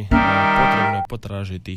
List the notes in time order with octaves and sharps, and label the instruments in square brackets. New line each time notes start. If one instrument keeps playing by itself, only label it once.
[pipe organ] D#3 G3 [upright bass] C#4 [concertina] A#4 E5 [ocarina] G5